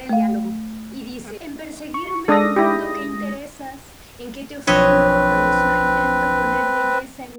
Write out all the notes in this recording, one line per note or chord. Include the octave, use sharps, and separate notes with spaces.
A3 F5
C#6
G#3 D4 A4 D#6 A#6
E4 G4
B1 F3 C4 D4 B4 C#5 D#5 E5